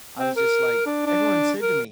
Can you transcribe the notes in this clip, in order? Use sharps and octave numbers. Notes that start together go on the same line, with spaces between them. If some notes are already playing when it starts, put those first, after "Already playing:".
C4
A#4
D4
D4
A#4